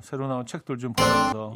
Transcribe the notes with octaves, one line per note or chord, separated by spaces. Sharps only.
C4 D4 A4 C6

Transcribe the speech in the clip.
새로 나온 책들 좀 보면서.